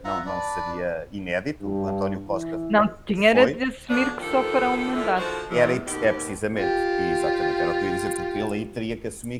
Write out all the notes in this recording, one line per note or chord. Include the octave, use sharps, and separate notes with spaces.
F4 E5 F#5 A#5
D4 B4 D5
G2
E3
F2 B2 F3 D4
D#2 D3 D#3 F3 G4 A4
A#2 D3 E3
D3 F3 D#4 F#4 A#4 C5
E2 C3
D#2 B2 G4
F4 G4